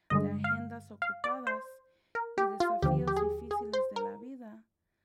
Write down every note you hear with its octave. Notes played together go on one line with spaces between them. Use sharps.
G2 D3 G#3 D#5
F5
F5
D5
C5
A#4
G4
F4
D#2 D3 F3 G4
G4
G#4
G#4
C5
A#4